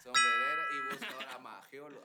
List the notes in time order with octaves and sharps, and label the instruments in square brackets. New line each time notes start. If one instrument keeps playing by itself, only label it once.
[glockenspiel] E6 G#6 B6 D#7 F#7